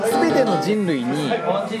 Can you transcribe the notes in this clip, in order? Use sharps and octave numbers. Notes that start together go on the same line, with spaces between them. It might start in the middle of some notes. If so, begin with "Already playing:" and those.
C3 D#3 A#3
C3 D#3
G3 C4